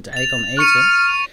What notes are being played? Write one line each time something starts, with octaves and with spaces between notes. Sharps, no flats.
A6 F7
C#6 F6 C#7 D#7